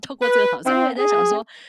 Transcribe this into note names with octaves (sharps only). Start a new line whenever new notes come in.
B4
C4
G#4